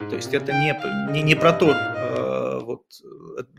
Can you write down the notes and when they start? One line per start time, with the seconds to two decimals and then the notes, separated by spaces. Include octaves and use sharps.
0.00 G#2
0.12 A#2
0.25 C3
0.37 C#3
0.50 D#3 G5
0.79 F5
1.07 C#3 D#5
1.18 C#3
1.22 C3
1.36 G2 D#5
1.51 G2
1.65 G#2 F5
1.76 A#2
1.84 G#2
1.95 D#5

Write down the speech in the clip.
То есть это не, не, не про то, э, вот, э,